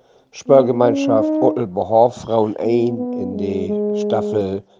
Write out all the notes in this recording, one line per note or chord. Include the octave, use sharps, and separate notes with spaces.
B3
C#4
D#4
B3
B3
G#3
G#3